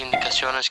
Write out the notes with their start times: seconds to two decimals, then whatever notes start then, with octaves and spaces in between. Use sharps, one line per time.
0.14 F5